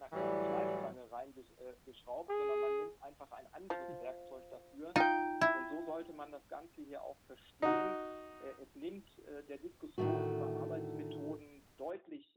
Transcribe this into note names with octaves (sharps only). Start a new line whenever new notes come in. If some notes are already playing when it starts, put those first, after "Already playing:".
A2 E3 F#3 G3
G#4
F3
D#4 F4 G5
E4
D#4 F#4
A2 D3 D#3 A3 F#4